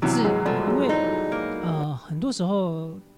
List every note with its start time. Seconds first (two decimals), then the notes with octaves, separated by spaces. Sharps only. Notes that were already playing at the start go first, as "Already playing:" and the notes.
0.02 C3 E3 F#3
0.24 F#3 G#3
0.45 F3 G3 A3
0.67 F#3 G#3
0.89 D#4
1.32 A#3